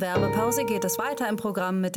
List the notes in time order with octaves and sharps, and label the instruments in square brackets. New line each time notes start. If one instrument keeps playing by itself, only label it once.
[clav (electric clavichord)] C#2 G#2 G3 [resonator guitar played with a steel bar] A#4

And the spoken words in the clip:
Werbepause geht es weiter im Programm mit